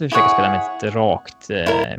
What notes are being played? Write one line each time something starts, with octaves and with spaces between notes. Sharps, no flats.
E4 G#4 C#5 F#5
E4 A#4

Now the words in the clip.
vi försöker spela med ett rakt eh,